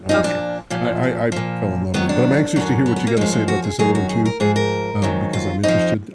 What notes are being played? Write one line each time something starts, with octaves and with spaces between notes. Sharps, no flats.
A#2 F3 D#4
D4
A#2 F3
A#2 F3
G#2 D#3 F#3 B3
D4
F#2 D3 F#3
B3
B3
A#3
F#2 F3 G#3
G#3
F#4
G#4
F#2 D#3 F#3 G#4
F#4
G#4
A#4
G#2 F3 G#4
A#4
G#2 D#3 F#3
F4
F2 F3 D#4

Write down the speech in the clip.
honestly. Okay, I, I, I fell in love with it, but I'm anxious to hear what you got to say about this other one too, um, because I'm interested.